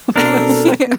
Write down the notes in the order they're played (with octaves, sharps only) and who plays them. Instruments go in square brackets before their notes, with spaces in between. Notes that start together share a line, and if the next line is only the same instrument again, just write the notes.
[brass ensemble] B2 C4 A4 [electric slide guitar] D4 A#4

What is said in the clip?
pressa